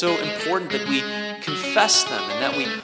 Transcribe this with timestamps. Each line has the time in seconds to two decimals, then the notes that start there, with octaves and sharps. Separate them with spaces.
0.08 G#3
0.24 G#3
0.40 A3
0.71 G#3
0.86 G#3
1.48 F#3
1.64 C#4
1.79 F#4
1.95 F#4
2.07 G#4
2.19 F#4
2.30 D4
2.42 C#4
2.53 B3
2.65 A3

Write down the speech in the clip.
so important that we confess them and that we